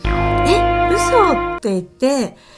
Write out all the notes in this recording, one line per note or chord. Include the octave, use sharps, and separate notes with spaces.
G#1 D#3 F4